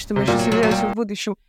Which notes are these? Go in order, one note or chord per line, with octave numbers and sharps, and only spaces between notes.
C3
A#2 G3
F#3
F#3
F#3
G3